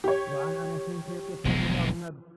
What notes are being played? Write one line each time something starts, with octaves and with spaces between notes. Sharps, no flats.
G4 C#5
E1 B1 F2 D3 G#3